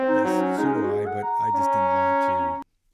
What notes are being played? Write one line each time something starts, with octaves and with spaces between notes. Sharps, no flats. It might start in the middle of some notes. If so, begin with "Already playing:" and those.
Already playing: C4
D#4
F#3 D#4
C#4
G#3 D#4
C#4
D#4
F#4
G#4
F#5
A#5
C#4
A#5